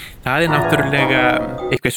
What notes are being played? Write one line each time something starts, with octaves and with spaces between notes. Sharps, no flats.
E2 A2 D4 F4 A#5 C#6
B4 F5 G#5
C#3 C#4 D#4 C5 G5
B4 D#5 F#5
F#4 G5 D#6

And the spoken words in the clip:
Það er náttúrulega mm, eitthvað